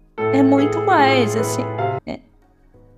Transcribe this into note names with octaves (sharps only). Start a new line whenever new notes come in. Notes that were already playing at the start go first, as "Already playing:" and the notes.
A2 A4
E3 G#4
F4
A2 G#4
E3 B4
C3 F5